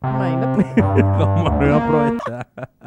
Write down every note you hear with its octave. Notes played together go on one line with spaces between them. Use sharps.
C3
G2
D2
A#3